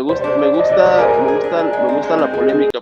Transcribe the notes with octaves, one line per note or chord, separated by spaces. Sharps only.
G3 C5
D4
D4
G3
D#5
D3 D5
G3 C5
G#4 A#4
G#3
G#4
D4
D4
G#3
C4
G#3
C4
G#3 G#4
C4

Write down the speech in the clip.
gusta, me gusta, me gusta, me gusta la polémica,